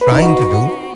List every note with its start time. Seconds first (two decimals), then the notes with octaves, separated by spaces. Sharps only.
0.01 B4
0.12 D#4
0.22 F#4